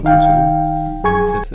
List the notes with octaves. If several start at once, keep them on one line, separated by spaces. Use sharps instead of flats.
D#3 D#4 F5 G5
F#2 G#4 G#5 C#6 G#6